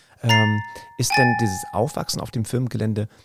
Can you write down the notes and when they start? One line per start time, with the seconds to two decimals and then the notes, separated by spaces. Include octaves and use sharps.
0.29 A#5 A6 C7
1.10 G5 G#5 A6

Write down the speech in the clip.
Ähm, ist denn dieses Aufwachsen auf dem Firmengelände